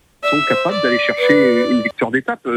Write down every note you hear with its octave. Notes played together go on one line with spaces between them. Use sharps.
D5 E5
C5
D5
B4 D5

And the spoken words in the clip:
sont capables d'aller chercher une victoire d'étape.